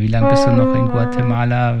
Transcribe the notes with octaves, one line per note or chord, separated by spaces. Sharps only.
C#4
C4
B3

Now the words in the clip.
Wie lange bist du noch in Guatemala?